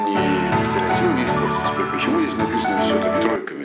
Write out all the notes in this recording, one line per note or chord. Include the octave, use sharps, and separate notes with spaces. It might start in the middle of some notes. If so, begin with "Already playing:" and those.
Already playing: A5
D2 D3 F#3 A3
E2 B2 A3 A5
E2 B2 F#3 A3 F#5
D2 D3 F#3 A3 A5
D6
B5
B5
D2 D3 A3 D6
E6
E6
F#2 E3 A3 D6
E2 E3 A3 A5
A5
F#5
F#2 E3 A3 E5
D5
E5
E3 A3 D5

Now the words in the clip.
не теряет силу, не испортится. Теперь почему здесь написано все так тройками